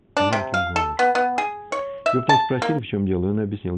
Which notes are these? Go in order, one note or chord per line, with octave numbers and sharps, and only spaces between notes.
D4
C3
F5
A4
B3
B3
G#4
C#5
E5
A5
A#3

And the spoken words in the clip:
громким голосом. Его потом спросили, в чем дело, и он объяснил.